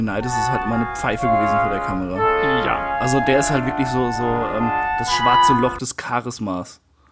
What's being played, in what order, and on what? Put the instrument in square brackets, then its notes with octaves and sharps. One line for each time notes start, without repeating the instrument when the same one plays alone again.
[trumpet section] B3 F#4 F#5 A5
F5 G#5
G#3 C#4 F4 C#5 F5
G#3 C#4 F4 A4
F5 G#5
A3 D4 F4
F#5 A5
G#3 D4 F4
F#5 A5
B3 F4 G#5 B5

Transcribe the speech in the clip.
Knight ist, ist halt immer eine Pfeife gewesen vor der Kamera. ja. Also der ist halt wirklich so, so ähm, das schwarze Loch des Charismas.